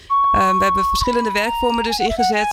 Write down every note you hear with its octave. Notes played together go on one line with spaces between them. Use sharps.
C#6
C#6
B5
A#5
G#5
F#5
E5
F#5
G#5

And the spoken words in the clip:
Um, we hebben verschillende werkvormen dus ingezet.